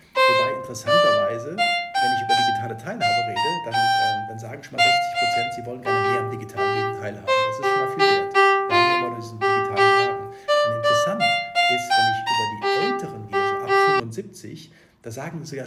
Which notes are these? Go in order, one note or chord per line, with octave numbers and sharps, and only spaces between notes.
C5
D5
F5
G5
G5
F5
A#5
G5
F5
F5
G4
G4
C5
G4
G4
G4
F4
G4
G4
D5
D5
F5
F5
G5
A#5
G4
G4
G4